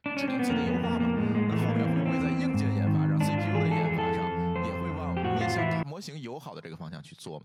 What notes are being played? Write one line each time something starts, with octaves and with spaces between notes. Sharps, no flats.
D4
C#4
C4
B3
F2 A#3
B3
F2 A#3
A#3
A2 G#3
G#3
E3 A3
B3
A#3
E2 C4
C#4
C4
E2
G#2
D#3
G#2 D4
F4
E3 G#4
A4
F2 G#4
A4
F2
F2 C5
F2
G4
A2 F#4
F4
E3 E4